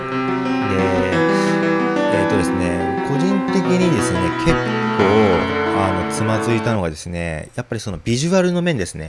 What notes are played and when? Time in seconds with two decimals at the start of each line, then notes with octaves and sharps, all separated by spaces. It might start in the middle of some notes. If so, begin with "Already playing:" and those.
Already playing: C3 F#3 C4
0.12 C3
0.28 F#3
0.45 C4
0.62 C3
0.79 F#3
0.95 B3
1.12 E3
1.29 G3
1.46 E3
1.63 E3
1.80 B3
1.96 D4
2.13 E3
2.30 C4
2.47 F#3
2.64 G4
2.80 G4
2.97 F#3
3.14 C4
3.31 C5
3.48 F#3
3.65 B2
3.82 E4
3.98 B2
4.15 E4
4.32 E4
4.49 B2
4.66 A3
4.83 A3
4.99 F#2
5.16 A3
5.33 F#2
5.50 D3
5.66 E4
5.83 D3
6.01 A3
6.17 D3
6.34 A2
6.50 A3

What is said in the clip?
でえっ、ー、とですね個人的にですね結構あのつまずいたのがですねやっぱりそのビジュアルの面ですね。